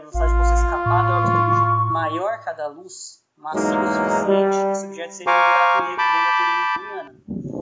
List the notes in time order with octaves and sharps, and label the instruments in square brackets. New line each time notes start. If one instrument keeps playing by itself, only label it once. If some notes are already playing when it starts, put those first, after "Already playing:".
[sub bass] A1 [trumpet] F4 [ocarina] F5
[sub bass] A2 [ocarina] C#6
[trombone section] E2 G#2 F#3 G#3 A#3 D#4
G3
[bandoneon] C5 F5 G#5 A#5 C#6 D6
A5 B5 D6 G6